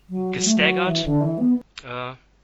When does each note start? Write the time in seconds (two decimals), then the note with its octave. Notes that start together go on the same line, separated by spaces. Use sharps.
0.09 F#3
0.36 F#3
0.45 A3
0.56 F#3
0.86 E3
1.04 D3
1.21 E3
1.38 B3